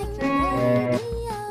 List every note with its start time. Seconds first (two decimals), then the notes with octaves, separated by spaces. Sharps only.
0.19 C#4
0.54 B2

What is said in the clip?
欢迎